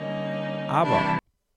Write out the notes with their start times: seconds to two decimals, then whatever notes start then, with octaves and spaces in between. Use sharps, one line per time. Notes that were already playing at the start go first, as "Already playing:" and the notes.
Already playing: D3 G3 A#3 C#4 D#4
0.81 C3 E3 G3 D4 E4